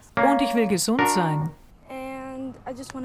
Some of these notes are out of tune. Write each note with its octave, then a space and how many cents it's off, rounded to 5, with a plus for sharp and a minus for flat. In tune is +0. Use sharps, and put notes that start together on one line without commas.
A#3 +0 C#4 +15
D4 +0 F#4 -25 A#4 +0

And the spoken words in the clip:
und ich will gesund sein.